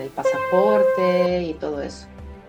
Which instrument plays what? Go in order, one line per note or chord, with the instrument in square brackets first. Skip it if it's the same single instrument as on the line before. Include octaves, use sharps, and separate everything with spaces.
[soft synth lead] C5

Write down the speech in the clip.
el pasaporte y todo eso.